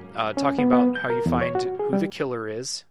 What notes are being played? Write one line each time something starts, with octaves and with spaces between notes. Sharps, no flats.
C#4
B3
B3
G6
A#4
E2
C#5
F#4
G#4
G3